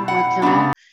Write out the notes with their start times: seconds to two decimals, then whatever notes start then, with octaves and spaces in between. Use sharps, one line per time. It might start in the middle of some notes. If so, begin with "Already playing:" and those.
Already playing: B2 G3 E4
0.08 F#5
0.42 C#3 G3 B3 D4